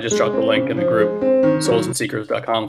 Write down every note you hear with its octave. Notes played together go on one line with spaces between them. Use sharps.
G#3
C4
C#3
F3
G#3
C4
D#3
F#3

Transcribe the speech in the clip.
just dropped the link in the group soulsandseekers.com